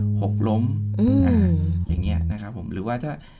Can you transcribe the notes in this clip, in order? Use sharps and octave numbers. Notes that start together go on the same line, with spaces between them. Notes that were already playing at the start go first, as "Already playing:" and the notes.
Already playing: G#2
G#2
F2
E2
F2
E2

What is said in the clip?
หกล้มอืมอ่าอย่างเงี้ยนะครับผมหรือว่าถ้า